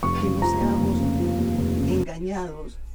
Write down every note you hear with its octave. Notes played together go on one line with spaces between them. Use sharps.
F1 C#6
C#3
F3 A#5
D#2
F1
C#3
F3
D#2
F1
C#3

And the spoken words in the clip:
que no seamos engañados